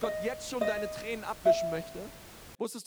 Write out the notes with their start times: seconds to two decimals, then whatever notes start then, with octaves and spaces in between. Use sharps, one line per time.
0.03 D#5
0.61 D#5
1.45 E5